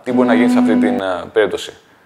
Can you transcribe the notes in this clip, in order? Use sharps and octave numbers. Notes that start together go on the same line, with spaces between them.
B3